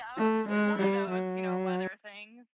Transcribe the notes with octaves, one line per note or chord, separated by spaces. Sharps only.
A3
G#3
G3
F#3